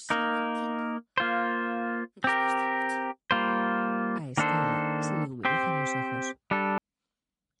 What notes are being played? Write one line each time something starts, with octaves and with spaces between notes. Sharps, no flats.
A#3 D#4 A#4
A#3 F4 C5
C4 G4 A#4
G3 A#3 F4 C5
D#3 A#3 D4 A4 C5
C4 G4 C5
G3 D4 A4